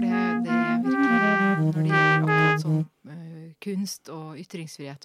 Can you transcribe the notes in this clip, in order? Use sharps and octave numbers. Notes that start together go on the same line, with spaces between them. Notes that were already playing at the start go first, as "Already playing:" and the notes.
Already playing: A#3
G#4
A#3 F4
A#3
C4 G4
C#4
A#3
G#3
G3
D#3
D#3
G4
G#4
D#3